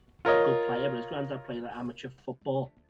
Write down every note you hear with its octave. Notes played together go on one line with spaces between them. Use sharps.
F4 A#4 C#5 D#5